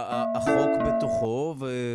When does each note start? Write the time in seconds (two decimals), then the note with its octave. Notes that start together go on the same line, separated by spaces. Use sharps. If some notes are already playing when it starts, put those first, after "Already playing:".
0.12 A#3 E5
0.46 C#4 E4 A4 D5
0.80 A#3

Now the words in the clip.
החוק בתוכו